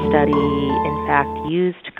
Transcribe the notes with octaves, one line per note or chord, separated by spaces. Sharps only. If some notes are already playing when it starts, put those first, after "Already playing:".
Already playing: E2 D3 F#3 A3 B5
C6
A5